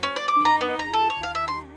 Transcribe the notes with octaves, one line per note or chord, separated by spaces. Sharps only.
C#4
D5
D6
A#5
B3
A#5
A4
C#5
F5
E5
C6